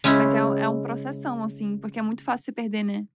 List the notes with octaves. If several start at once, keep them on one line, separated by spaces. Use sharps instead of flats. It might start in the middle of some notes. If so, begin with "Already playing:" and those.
C#3 G#3 C#4 E4